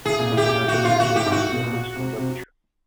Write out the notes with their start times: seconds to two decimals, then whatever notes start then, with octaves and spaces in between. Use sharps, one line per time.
0.05 A2 G#4
0.19 A#2
0.32 A2
0.37 G4
0.46 A#2
0.60 A2
0.68 F#4
0.74 A#2
0.84 A2 F4
1.00 A#2 F#4
1.15 A2 G4
1.26 G#2
1.32 A2 F#4
1.52 B2
1.64 A#2
1.96 C3
2.17 C3